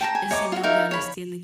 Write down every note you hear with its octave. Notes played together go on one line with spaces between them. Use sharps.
G5 A5 A#5
G#5
C#5 D#5 A#5 D6
F4 F#4
D#4 E4 A#4 F5
C#5 B5